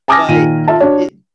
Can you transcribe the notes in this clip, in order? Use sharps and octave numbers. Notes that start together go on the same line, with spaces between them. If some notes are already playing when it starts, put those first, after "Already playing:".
G#5 A5 D6 D#6 F6 A#6
A#2 D#3 G#5 D#7
F4 E5 A5
D4 F#4 C#5